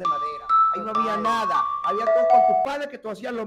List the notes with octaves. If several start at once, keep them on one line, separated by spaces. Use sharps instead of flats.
D6
E6
D6
C#6
D6
D6
E5
F#5